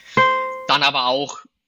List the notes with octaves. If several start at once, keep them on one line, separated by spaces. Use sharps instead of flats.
C5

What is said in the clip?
Dann aber auch,